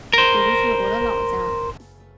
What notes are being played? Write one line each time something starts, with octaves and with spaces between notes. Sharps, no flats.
A#4 C5